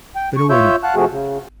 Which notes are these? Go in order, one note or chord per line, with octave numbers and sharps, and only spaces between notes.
G5
C#6
F4 C#5 E5 E6 G6
F5 F#5 A5 F#6
C3 F3 A3 F#4 G#4
C#3